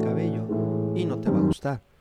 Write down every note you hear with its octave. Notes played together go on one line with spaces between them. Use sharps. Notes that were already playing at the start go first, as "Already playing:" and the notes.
Already playing: A2 E3 A3 D4 F#4
A2 E3 G#3
F#2 D#3 G3 C4 D#4